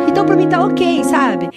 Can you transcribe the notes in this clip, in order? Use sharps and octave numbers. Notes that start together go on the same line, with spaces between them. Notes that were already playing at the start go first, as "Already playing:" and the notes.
Already playing: C#4 F4
D#3
C4
C4 C#4 F4